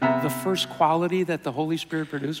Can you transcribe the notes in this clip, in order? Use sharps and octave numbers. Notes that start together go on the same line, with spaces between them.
C3 B3 E5 A#5